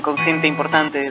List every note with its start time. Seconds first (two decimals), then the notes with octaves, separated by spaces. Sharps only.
0.17 E3 F#4 F#5 C#6 B6 C#7 D#7
0.72 A#4 B4 F5 A#5 C#6 F#7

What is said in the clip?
con gente importante,